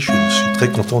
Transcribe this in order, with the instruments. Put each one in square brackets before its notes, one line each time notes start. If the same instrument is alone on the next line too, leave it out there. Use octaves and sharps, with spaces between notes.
[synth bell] G#3 [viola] C#5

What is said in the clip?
Je suis, je suis très content